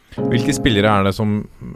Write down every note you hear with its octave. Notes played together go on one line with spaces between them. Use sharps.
A#2 C#3 G#3 C4